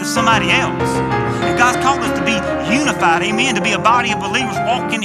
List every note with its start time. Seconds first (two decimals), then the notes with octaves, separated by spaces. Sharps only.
0.17 C2 C5
0.32 C2
0.49 F3
0.64 C2
0.80 C2 A#4
0.95 C2 A#4
1.10 A#2 G#4
1.26 C2
1.42 D#2 F4
1.58 D#3
1.74 D#3 F4
1.89 D#3
2.05 D#2 C#4
2.20 D#3
2.26 C#4
2.36 D#2
2.47 D#4
2.52 D#3
2.67 G1 D#4
2.83 F3
2.99 F3 F4
3.15 G1
3.30 G1 G4
3.46 F3
3.61 G1 C5
3.77 G2
3.88 G#5
3.94 C3 G5
4.09 C#2 G#5
4.24 C3 G#5
4.40 C#2 G5
4.55 C#2 F5
4.71 F3